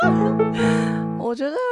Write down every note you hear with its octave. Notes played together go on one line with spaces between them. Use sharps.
A2 E3 F#4
G#4
A4
A2 A#4
E3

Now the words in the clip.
我觉得